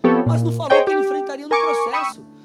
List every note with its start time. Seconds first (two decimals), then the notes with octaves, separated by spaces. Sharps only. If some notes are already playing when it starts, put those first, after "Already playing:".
0.04 F3 B3 C4 G4 A4 C#5
0.26 A#2
0.70 G#4 C5 C#5 D#5 G5 G6
0.87 G4
1.51 A#4 G#5 C#6 D6
1.93 G5 B5 C#6 D#6 E6